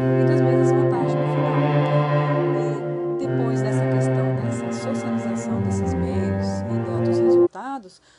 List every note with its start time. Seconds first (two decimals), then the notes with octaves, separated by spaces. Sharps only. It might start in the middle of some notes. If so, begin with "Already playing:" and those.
Already playing: C3 A#3 F4
0.09 C4
0.23 C4
0.37 F4
0.52 C4
0.66 D5
0.81 C4
0.95 D3 C4
1.09 F5
1.23 C4
1.38 A#4
1.52 A#4
1.66 C4
1.80 C4
1.95 F5
2.10 F4
2.24 F4
2.38 F4
2.52 A#3
2.67 F4
2.81 A#3
2.96 A#3
3.10 A#3
3.24 C3 F5
3.39 A#4
3.53 D4
3.67 D4
3.82 A#3
3.96 A#3
4.10 A#4
4.25 A#3
4.39 A#2 D5
4.53 G4
4.68 A#3
4.82 G4
4.97 A#3
5.11 A#3
5.25 A#3
5.40 D5
5.53 G2 D4
5.68 G4
5.82 F2 G4
5.97 G4
6.11 G2 G4
6.26 D4
6.40 D4
6.55 D5
6.69 A#2 F4
6.83 D5
6.98 A#2 F3
7.12 F4
7.26 C4